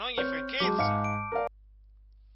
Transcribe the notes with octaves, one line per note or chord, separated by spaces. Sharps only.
C4 C#5 F6 G6
F#3 G#3 A5 D6
G#2 F5 D6 C#7
D7
A#4 D5 F5